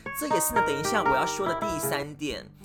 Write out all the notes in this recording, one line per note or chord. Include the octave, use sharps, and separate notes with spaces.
C#5
D#4
A#4
G4
A#4
E4
E4
C#3